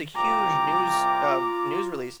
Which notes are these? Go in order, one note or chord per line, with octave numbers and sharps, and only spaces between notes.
C2 F4 G5 A#5 D6
F4